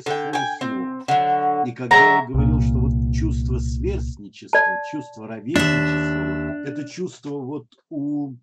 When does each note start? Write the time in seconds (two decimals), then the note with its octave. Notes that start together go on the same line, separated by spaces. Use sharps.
0.06 D3 G5
0.33 G5 G#5
0.61 C4
1.08 D3 F#3
1.91 F#3 G#3 E5 A#5
2.35 C2 A#2
4.53 D5 A5
5.56 D#2 D4 E5